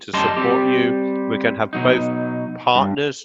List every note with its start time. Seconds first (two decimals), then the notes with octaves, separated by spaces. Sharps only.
0.13 F#2 G3 G4 D#5 A5 C6
0.37 G3 C4 G4
1.73 B2 F#3 D#4
2.75 G2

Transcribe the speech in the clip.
to support you. We're going to have both partners,